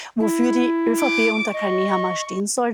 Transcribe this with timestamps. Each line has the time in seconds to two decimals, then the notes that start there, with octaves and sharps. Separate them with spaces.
0.20 E4
1.00 D6
1.54 D#5 C#6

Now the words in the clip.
wofür die ÖVP unter Karl Nehammer stehen soll.